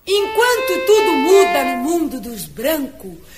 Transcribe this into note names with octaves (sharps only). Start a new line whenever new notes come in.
A4
C5
A4
F4